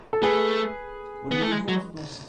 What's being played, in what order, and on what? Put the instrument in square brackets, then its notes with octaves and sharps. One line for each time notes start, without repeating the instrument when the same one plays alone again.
[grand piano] A4
[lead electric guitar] A3 [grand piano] G#4 B4
[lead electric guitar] B3
A3
G#3
F#3